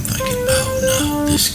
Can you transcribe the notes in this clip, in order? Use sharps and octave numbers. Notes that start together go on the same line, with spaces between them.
C5
B4
C5
C5
C5
D4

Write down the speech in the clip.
thinking, oh no, this